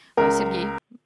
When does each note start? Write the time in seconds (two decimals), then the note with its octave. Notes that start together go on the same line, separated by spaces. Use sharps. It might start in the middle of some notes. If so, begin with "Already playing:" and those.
0.17 C#2 A#4